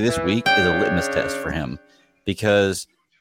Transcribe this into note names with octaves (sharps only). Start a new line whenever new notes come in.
E3
C#3 D4 C#5 G5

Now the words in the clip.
this week is a litmus test for him because